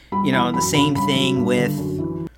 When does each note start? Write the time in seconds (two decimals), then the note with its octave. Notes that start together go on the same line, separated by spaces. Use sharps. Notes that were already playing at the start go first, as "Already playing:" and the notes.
0.12 G3 B5
0.33 E3 B5
0.54 F#2 B5
0.74 C#3 B5
0.95 G2 B5
1.16 F#3
1.36 G2
1.57 D3
1.78 F#2
1.99 E3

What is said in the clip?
you know, the same thing with,